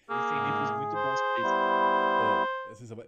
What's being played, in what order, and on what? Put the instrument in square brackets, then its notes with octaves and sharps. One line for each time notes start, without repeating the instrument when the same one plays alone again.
[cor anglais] A#3 [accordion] G#4
[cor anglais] C5
[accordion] G3 B3 E4